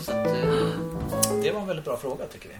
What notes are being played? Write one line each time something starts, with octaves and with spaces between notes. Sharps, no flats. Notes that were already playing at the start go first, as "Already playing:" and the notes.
A2 D5
E3 B4
A1 A4
E3
E3
A1
A2 C#5
G#4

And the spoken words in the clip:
Så att, eh, Det var en väldigt bra fråga tycker vi.